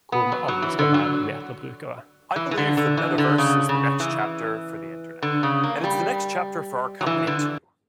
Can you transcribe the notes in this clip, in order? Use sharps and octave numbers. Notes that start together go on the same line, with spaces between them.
B3
F#3
F#3
E3
D3
F#3
E3
E3
D3
D3
E3
D3
C#3
C#3
E3
D3
C#3
A#3
G3
F#3
E3
D3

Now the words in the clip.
hvor vi alle skal være metabrukere. I believe the metaverse is the next chapter for the internet. And it's the next chapter for our company too.